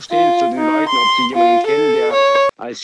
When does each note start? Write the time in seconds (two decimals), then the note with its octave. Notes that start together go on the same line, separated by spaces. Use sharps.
0.12 F4
0.58 D#4
0.88 C6
1.35 F4
1.67 A4
2.13 C#5